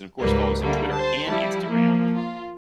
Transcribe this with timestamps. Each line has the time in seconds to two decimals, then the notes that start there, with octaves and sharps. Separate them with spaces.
0.19 C#2 G#2 G3 A#3 B4
0.61 D3 G3 A3 A#3
0.91 C5 A5
1.26 F3 G3 E4
1.67 F3 A#3
2.17 F4